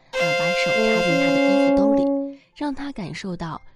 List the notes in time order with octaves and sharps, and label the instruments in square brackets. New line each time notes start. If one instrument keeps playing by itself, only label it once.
[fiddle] C5 F5
[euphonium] A3
C#4